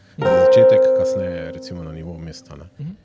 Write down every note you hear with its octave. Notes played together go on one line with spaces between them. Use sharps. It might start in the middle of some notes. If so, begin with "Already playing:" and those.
C4 A#4